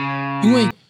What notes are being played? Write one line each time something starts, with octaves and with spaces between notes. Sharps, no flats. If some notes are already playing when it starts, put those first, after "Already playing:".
Already playing: C#3
A#2